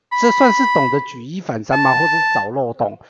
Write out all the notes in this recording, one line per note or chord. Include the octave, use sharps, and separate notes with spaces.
B5
A5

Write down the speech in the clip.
这算是懂得举一反三吗？或是找漏洞？